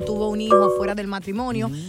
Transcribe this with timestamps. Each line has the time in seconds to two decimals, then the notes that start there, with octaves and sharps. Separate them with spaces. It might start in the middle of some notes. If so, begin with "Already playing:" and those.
Already playing: F#4 B4 D5
0.51 F#4 B4 D5 D6
0.64 C#6